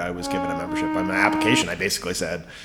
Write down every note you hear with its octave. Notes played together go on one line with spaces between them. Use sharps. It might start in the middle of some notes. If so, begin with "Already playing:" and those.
C#4
D#4
D#4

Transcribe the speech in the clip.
I was given a membership. On my application, I basically said